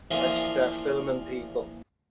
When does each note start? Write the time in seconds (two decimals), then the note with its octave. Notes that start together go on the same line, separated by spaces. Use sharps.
0.11 A#1 E3 F3 A#3 G#4 C6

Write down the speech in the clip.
to actually start filming people,